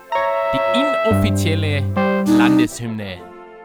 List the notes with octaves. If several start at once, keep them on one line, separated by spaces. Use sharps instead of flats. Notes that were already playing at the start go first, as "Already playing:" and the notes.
C#5 E5 A#5
G2
G3 C5
D4 D#4